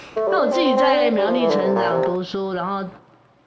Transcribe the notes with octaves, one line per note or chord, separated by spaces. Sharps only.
A3
G3
D4
C4
C4
C4
D4
G3
F3
E3
D3
C3
A#2
C3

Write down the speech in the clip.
那我自己在苗栗成长读书，然后。